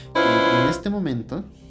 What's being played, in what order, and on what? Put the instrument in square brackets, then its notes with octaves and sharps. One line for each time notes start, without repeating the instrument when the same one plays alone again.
[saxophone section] C#4 E4 F4 B4 C5 D#5